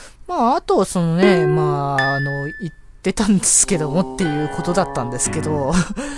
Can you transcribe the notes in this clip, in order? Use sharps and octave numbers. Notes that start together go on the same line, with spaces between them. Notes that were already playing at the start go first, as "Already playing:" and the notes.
F#4
A6
C3
C#3 B4 G5
G2 B2